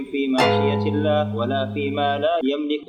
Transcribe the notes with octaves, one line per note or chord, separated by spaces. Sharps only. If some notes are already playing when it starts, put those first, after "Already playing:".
G#2 B4 F5 A5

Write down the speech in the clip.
في معصية الله ولا فيما لا يملك